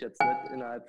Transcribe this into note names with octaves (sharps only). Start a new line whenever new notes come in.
G#5